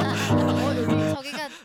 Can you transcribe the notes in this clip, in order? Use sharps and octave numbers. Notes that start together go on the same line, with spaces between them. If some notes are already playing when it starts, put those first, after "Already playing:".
Already playing: G#1 G#2 E3 G#3 D#4
G2 D#3 G3 B3
G#2 D#3